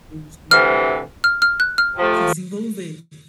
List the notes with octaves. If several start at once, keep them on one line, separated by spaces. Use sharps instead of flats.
D2 C3 E3 F6
F6
F6
F#6
F6
C3 F3 A3